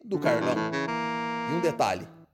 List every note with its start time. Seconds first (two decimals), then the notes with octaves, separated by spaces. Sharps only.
0.14 D3
0.24 A2 E3
0.40 G2
0.56 A2 E3
0.72 C#3
0.88 A#3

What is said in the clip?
do Carlão. E um detalhe,